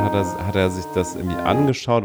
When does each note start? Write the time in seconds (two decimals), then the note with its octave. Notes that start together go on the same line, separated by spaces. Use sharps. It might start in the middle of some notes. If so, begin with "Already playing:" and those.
Already playing: F2 D#4
0.19 F3
0.54 D3
0.90 F2
1.25 F2 F4
1.49 G#4